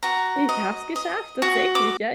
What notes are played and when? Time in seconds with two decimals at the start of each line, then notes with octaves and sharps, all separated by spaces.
0.03 F#4 A#5
0.49 D#5
0.96 D#5
1.42 F#4
1.75 D6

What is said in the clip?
Ich habe es geschafft, tatsächlich, ja.